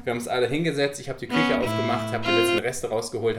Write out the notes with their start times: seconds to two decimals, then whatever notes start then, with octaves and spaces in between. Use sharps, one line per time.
1.30 B3 C#4
1.64 A2 E4
2.23 C4 F4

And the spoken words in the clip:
Wir haben uns alle hingesetzt, ich habe die Küche aufgemacht, habe die letzten Reste rausgeholt,